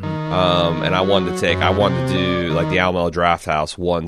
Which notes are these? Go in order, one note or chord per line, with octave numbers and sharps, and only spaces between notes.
D#3
F#3
F#2
C3
D5
D#3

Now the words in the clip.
um, and I wanted to take, I wanted to do like the Alamo Drafthouse one